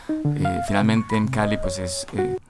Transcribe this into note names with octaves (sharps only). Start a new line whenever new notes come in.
D#4
D3
F5
E5
C3
C#6
B5
C3
D#5
C#5
F#4